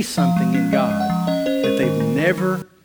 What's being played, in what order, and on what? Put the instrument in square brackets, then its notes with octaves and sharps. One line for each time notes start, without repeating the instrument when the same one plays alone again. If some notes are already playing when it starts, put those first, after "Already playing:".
[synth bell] F3 F5
G#3
C#4
G#3 D#5
G#3
F#5
F3
C#4 D#5
C#4 C5
G#3 A#4
D#3
D#3
D#3
F#3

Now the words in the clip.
something in God that they've never,